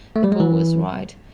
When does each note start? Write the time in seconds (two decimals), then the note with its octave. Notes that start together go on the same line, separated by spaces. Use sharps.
0.16 A3
0.24 G3
0.32 G#3
0.40 E3